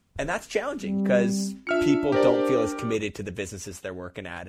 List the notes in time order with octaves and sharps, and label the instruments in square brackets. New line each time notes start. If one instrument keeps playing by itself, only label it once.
[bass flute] G3 [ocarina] C4
[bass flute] D4 [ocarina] F4 [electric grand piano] E5 F6 C#7
[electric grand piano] G4 A#4 D5 [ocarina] C5